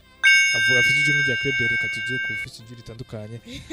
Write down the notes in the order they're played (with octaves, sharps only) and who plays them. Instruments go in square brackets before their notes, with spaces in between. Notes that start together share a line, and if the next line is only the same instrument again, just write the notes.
[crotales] G6 C#7 F7